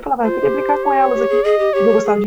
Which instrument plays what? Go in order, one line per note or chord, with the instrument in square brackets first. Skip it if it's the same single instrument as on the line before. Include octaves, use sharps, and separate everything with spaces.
[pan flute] F4 [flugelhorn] C5
[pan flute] G4
[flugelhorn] C#5
[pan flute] G4
G#4
[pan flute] G#4 [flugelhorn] D#5
[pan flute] G4
[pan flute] G4 [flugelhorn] C#5
[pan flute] G4
A#4
G#4